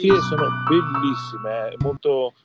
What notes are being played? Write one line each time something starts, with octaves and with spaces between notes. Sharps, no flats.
B2 F#3 C#4 D6 F#6
D6 F#6
C#6 E6
C#6 E6
C#3